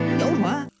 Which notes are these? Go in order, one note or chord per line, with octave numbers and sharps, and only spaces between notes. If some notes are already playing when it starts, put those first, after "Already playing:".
Already playing: A2 E3 B3 D4
G4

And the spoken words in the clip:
谣传？